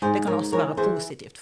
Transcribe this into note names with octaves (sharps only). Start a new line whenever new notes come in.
G#2 G#4 C5
G#2 A#4 C#5
E3 A#4 C#5
E3 G#4 C5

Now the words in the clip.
Det kan også være positivt.